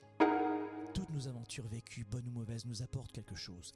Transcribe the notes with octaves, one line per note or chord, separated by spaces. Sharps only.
D#4 E4 G#4 A#4 F#5